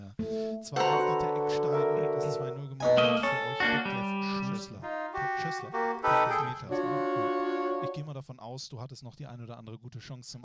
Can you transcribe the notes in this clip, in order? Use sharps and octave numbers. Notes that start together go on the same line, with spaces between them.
A3
B2 A4 C5 C#5 F#5 A#5
D3 F#4 B4
A#4 E5
B2 D#4 G#5
A3 A#3 D#5
C#4 A4
A#3 D4 F#4
G3
D#4 F4
F#4 G4
A#3 F#4 G4
D#4 G4 A4 B4
G#4 A4 G5
D4 F4 F#4 C#5